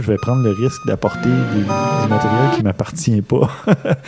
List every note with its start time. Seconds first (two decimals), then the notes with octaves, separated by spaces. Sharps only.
0.18 D#6
1.05 B2 F3 A#3 F5
1.35 C#4 D4 G6
1.68 C#3 G3 A#3 D#6
2.11 D4 E4 F4 F#5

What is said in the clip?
je vais prendre le risque d'apporter du matériel qui m'appartient pas.